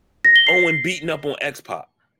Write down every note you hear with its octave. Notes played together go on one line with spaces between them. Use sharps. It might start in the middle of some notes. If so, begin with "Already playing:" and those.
A#6
G7
C7